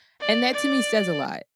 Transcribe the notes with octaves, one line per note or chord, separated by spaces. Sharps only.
D5
D5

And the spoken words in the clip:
And that to me says a lot.